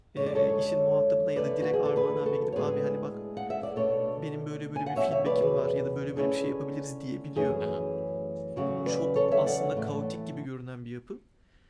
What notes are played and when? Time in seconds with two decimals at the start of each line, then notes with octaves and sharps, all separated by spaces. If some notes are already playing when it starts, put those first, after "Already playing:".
0.17 F#2 D3 G#3 C#5
0.26 D5
0.35 A4 C#5
1.36 E2 D3 A3 B4 D5
1.62 F#4
1.73 G#4
1.85 A4
1.96 G#4 B4
2.26 F#4 A4
2.52 C#5
2.56 A2 G#3 B3 D4 G#4 B4
3.37 F#5
3.50 E5
3.63 D5
3.76 B2 A3 D4 A4 C#5
4.76 G#5
4.86 F#5
4.96 E2 B2 F#3 C#5 E5
5.11 C#5 E5
5.26 B4 D5
5.42 G#4 B4
6.16 D3 A3 C#4 E4 G#4
7.36 F#2 E3 A3 C#4 E4 G#4
8.56 E2 C#3 F#3 A3 F#4
8.86 B4 D5
9.16 A4 C#5
9.31 C#5 E5
9.46 D5 F#5
9.76 A2 E3 A3